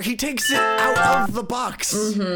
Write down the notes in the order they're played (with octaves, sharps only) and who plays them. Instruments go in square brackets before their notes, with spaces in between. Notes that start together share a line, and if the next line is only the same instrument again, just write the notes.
[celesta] A6 F#7
[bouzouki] A3 C4 A4 [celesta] G#6 A#6
[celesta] A6
[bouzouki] F3 G4 [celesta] G5 D6 F6